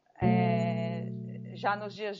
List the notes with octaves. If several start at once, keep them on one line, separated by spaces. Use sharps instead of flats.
B2 F#3 A3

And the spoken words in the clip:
é, já nos dias